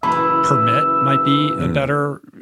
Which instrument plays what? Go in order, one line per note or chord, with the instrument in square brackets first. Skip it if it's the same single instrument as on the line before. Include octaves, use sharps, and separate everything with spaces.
[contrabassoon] F#1 [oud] E3 [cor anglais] E5 [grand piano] B5